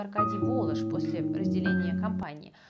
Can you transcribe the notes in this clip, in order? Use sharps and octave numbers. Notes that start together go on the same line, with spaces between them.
A2 D#6
A2
A2
D#3
D#3
F#2
F#2 G6
F#2